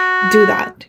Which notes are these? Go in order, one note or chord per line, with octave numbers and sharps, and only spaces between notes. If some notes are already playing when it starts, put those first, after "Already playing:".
Already playing: F#4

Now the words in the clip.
do that.